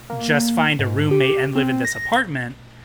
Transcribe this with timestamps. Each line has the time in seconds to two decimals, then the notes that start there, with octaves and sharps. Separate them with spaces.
0.10 A#3
0.79 G#2
1.11 G4
1.55 C4
1.85 A#6